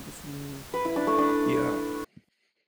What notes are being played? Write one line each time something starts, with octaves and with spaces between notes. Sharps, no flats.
B4
E4
D4
A3
D4